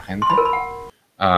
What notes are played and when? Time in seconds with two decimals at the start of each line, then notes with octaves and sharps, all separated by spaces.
0.22 C6
0.30 B5
0.38 A#4
0.45 B5
0.53 F#5